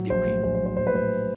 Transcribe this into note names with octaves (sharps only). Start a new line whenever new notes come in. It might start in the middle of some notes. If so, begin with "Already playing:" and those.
Already playing: F#3
A#1 C5
A2
A#1 C5
C5
F#3
C5
A#1 C5
B4
A2 C5